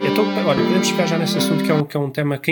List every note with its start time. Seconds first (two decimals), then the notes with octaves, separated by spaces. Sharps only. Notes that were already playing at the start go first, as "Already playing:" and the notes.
Already playing: G3 A3 D4 G4 C5
0.57 E3 A#3 F4 A4
1.34 C4 G4 D5